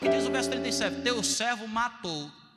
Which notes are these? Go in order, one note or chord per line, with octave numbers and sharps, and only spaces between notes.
F2 C#4 D4 G4 E5